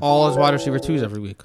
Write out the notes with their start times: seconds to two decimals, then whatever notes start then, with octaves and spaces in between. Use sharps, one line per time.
0.08 E3 A5
0.18 G5
0.27 F#3 B4
0.37 C#5
0.45 E3
0.82 C#3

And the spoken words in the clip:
All as wide receiver twos every week.